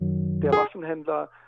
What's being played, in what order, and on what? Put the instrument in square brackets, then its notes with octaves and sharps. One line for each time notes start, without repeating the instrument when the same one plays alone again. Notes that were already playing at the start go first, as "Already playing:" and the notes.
Already playing: [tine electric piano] F#2 D#3 F#3
[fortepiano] G#4